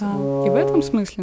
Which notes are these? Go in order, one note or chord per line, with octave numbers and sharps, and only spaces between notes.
C#3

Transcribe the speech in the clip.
Да. И в этом смысле,